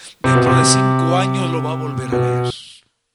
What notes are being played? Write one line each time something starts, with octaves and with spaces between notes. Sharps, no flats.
C3
B2
C3
B2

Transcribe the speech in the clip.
dentro de cinco años lo va a volver a leer.